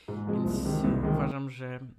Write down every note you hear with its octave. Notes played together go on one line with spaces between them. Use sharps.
G#2
F3 G#3 C4
C2
C3 D#3 G#3
C2
C3 D#3 G#3